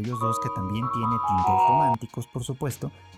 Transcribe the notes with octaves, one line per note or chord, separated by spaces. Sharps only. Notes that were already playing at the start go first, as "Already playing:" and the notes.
C#6
D#4 A#4 C#5 B5 D#6
C#6 E6
B5 D#6
G#5 B5
F#4 B4 F#5 A#5
A#5
E5 G#5